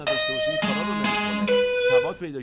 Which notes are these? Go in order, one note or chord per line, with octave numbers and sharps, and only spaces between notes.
D#5
G#3
G#3
B4